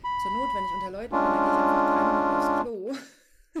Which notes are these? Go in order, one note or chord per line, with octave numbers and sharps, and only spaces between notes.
B5
G#3 C#4 D4 F4